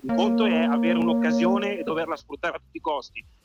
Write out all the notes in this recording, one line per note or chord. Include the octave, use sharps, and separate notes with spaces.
A#3 C#5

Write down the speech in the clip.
Un conto è avere un'occasione e doverla sfruttare a tutti i costi,